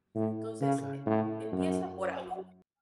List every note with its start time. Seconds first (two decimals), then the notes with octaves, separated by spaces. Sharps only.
0.15 A2
0.61 C#3
1.06 A2
1.52 F#2